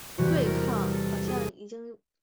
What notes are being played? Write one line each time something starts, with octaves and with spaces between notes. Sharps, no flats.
E2 C3 E3 G3 F#4
G4
A4
A#4
A4
G#4